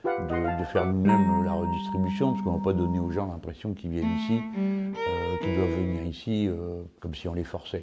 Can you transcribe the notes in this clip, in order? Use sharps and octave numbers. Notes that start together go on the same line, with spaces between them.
F4 G4 B4 F5 F#5
D#5 F#5 C6
F5 A5
A5
F#4 E5 F#5 D6
G3 A#5
A3
G3
A#4
E3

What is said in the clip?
de, faire nous-mêmes la redistribution, parce qu'on ne va pas donner aux gens l'impression qu'ils viennent ici, euh, qu'ils doivent venir ici euh, comme si on les forçait.